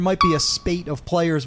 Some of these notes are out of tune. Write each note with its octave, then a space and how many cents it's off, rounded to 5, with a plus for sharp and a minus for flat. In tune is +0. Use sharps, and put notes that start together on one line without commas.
C#6 +25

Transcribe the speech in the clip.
might be a spate of players.